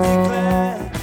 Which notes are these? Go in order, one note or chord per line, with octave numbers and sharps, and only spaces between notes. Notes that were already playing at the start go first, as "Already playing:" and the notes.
Already playing: F#3
F#3